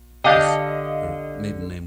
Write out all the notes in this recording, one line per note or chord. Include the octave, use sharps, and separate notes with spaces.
D3 D4 G4 D#5 F5